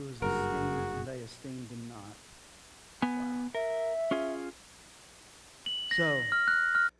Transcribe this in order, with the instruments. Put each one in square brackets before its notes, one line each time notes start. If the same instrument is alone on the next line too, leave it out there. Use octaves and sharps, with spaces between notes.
[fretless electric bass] F#1 G2 [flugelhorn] F#4 [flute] G#4 [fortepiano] A#4
[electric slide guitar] B3 G#5
[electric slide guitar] A#4 [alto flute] E5
[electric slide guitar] C#4 F4 G#4
[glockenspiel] F#7
A#6
F6
F#6
F6